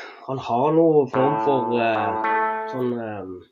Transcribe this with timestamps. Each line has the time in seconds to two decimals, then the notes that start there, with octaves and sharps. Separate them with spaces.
1.14 A2
1.95 A2
2.24 A3